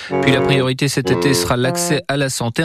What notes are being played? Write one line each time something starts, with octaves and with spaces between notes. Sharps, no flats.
F#2 C#3
F2
F#2
F#2
F2
F3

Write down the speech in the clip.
Puis la priorité cet été sera l'accès à la santé.